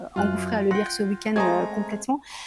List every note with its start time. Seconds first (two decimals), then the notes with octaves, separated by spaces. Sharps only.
0.16 F#2 F4 F6 F#6
0.71 F#5 G5 C6 A#6
1.36 G#3 A3 C4 A#5 D#6 G#6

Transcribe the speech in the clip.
engouffrée à le lire ce week-end complètement,